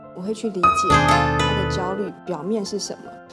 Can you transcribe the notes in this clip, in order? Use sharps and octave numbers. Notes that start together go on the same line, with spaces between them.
D#6
D#2 B2 D4 G#4 C5
F4 A4
B4